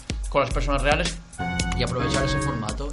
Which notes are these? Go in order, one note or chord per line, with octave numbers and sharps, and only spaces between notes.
E1 F2 F#5
D1 B1 C#3 D#4 G#4 C#5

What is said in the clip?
con las personas reales y aprovechar ese formato.